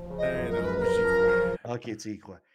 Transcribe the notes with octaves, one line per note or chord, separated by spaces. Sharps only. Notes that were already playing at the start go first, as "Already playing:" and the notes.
Already playing: F3
C#3
D#5
F#2
A#4
F#2
B4
B4
F#2 A#4
F3
C#3